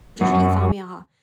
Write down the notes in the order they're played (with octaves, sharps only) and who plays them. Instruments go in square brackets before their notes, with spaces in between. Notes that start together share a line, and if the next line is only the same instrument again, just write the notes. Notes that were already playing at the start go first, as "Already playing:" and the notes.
[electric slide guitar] F#2